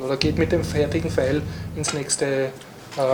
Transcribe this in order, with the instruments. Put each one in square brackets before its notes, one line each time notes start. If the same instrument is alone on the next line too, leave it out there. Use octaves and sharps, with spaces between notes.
[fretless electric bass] G1 E2 G#2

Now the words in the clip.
Oder geht mit dem fertigen Pfeil ins nächste ähm,